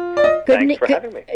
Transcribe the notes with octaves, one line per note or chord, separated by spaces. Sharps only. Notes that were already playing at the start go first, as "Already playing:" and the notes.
Already playing: F4
D5
D#5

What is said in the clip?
good Thanks for good- having me.